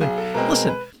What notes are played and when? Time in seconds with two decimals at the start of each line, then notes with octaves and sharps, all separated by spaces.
0.01 B1 G#4
0.17 A4
0.34 B2 G#3 C4 A#4
0.51 A#4
0.68 B4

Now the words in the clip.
And, and listen,